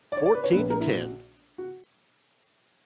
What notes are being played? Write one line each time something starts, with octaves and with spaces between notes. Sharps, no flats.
D5
C#5
D5
B4
C#5
A#1 A#2 A#3 B4
A#4
E4
F#4
F#4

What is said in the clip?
14 to 10.